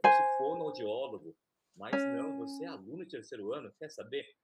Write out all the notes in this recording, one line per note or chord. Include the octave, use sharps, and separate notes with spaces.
C5 G#5
C#4